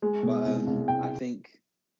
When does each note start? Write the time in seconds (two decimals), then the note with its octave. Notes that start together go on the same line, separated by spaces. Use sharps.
0.02 G#3
0.23 B2
0.45 C2
0.67 C2
0.88 C2 G5